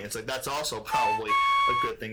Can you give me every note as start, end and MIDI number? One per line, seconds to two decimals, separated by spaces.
0.91 1.15 81
1.29 1.86 85